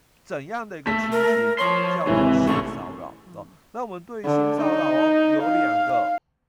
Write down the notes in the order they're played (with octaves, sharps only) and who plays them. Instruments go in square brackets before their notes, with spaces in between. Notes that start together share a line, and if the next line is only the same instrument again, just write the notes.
[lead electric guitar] A3 [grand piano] B6
[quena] A#4
[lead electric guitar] F3 C6 [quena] C#5
[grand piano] G#1 C3 E4 [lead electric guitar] E3
[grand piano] A1 [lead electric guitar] C#3 A4 [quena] C#6
[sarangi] D3
D#4
F5